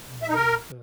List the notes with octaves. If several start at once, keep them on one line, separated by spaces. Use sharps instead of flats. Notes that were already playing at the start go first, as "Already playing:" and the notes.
E5
D#4
A#4